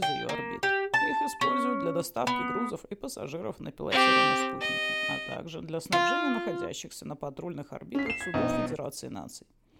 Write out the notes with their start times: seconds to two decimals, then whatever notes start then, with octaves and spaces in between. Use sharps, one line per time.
0.02 G5
0.29 A#3
0.63 G4
0.94 A5
1.41 C#4
2.27 B3
3.91 C4 G4
4.61 D#5
5.92 F4
7.95 C#4 B6
8.06 C7 E7
8.21 G#6
8.34 A#1 B2 D#4